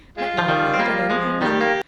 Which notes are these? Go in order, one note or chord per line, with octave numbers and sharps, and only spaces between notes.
G#3 F4
F3
D#3 G3
C4
G3 A#3
F3 G#3
D#3 G3 G4
A#3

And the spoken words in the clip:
bắt đầu nở cho đến tháng 5.